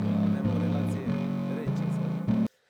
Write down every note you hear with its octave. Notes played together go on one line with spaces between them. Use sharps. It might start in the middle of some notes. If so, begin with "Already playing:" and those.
Already playing: G#2 F3 G#3
G#2 F3 A#3 D4
C#3 F#3 A#3
C#3 E3 G3
A#2 F#3 A3 C4